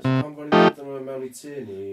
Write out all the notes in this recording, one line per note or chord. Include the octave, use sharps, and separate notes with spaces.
C3
F3 A3 D#4 G4